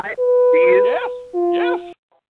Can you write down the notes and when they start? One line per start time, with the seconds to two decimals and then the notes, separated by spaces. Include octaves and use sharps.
0.19 B4
1.34 F4